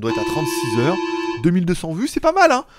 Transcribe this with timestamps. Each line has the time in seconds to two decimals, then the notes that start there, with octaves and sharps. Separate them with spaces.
0.09 E4 F4 A5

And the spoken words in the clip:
doit être à 36 heures. 2200 vues, c'est pas mal, hein.